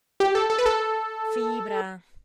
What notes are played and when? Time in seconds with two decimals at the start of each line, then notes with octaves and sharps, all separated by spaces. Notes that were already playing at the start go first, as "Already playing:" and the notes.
0.20 G4
0.35 A4
0.50 A4
0.59 B4
0.66 A4